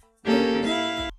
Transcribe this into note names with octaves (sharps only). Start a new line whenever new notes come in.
A#3 C#4 G4 A4 A#4
E4 F5